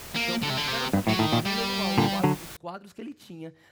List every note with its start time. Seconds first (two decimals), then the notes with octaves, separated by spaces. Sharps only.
0.15 A#3
0.42 D3
0.49 C3
0.57 D3
0.68 C3
0.93 G2
1.07 A2 F#3
1.19 A2 D#3
1.32 A#2
1.45 G3
1.98 A#2 D3
2.24 D3 F#3